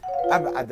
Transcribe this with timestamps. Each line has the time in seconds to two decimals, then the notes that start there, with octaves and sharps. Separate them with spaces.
0.03 F#5
0.08 C#5
0.14 F5
0.19 B4
0.24 F4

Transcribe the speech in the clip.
أبعد